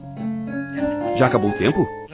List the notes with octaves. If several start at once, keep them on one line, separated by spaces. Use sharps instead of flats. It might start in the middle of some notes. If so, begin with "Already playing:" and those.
Already playing: F#2 C#3
A3
C#4
G#2 D4
F4
F#4
G#4
A4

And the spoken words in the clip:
Já acabou o tempo?